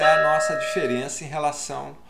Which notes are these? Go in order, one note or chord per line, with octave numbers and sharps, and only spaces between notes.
D5 D#5 E6 G#6